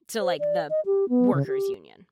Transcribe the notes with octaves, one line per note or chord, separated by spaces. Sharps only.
C5
D5
D#5
G4
B3
C#3
G4